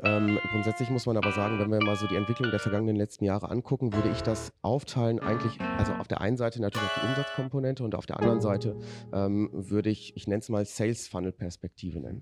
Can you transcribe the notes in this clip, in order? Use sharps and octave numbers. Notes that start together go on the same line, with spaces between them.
G#3 E5
F4 F5
C#4 F#4 G4 B4 D5
D5 G#5
A#4 D5 F#6
D#1 E4 C5
C#3 A3 D5
F#2 A3 A#3 C4
G#4 C#5 D5 E5 F#6
A#2 G3 G#4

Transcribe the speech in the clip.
Ähm, grundsätzlich muss man aber sagen, wenn wir mal so die Entwicklung der vergangenen letzten Jahre angucken, würde ich das aufteilen eigentlich, also auf der einen Seite natürlich auf die Umsatzkomponente und auf der anderen Seite ähm, würde ich, ich nenne es mal Sales Funnel Perspektive nennen.